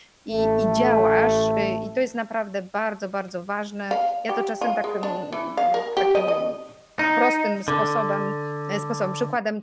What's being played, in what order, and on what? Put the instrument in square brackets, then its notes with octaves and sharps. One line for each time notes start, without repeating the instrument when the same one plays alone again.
[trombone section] A1 A3 A4
[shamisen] F5
G4
F4
G#3
D4
E3
F5
A#4
G4
D#5
D#5
[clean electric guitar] D#4
D3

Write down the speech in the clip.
i, i działasz y, i to jest naprawdę bardzo, bardzo ważne. Ja to czasem tak, mm, takim prostym sposobem, e, sposobem, przykładem